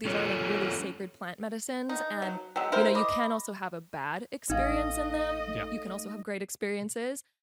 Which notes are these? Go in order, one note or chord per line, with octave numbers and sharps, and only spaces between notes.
C#4 F4 A4 C#5
D#4
F#3
F#3 G#3 G5 E6
E4 A#4 C5
D#5 B5 D6
A1 A3 D#4 D#5 F5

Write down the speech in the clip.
These are like really sacred plant medicines. And, you know, you can also have a bad experience in them. Yeah. You can also have great experiences.